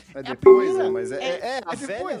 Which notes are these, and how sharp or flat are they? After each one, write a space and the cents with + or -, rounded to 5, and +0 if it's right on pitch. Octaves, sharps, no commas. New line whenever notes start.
F#4 +45